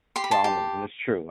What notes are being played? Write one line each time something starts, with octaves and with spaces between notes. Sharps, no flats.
G4 C6
B5
A5 C6
G4